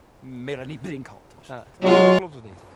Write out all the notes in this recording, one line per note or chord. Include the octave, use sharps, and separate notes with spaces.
F#3 G#3 F4